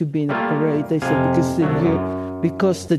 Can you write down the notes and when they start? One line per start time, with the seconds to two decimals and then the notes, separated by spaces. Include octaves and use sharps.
0.29 G3 A3 A#3 F4
1.02 F2 C3 F5 G#5
1.61 C2 F#3 A3 D4
1.85 F#2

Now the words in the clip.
you be in a parade?" They said, "Because the year, because the